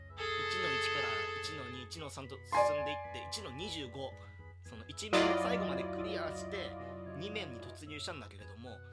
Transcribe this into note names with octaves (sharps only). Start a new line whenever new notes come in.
G#4 A4
D5 G#5 C6
F#3 E4 F4 D5 D#5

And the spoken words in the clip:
1の1から1の21の3と 進んでいって1の25 その1面の最後までクリアして 2面に突入したんだけれども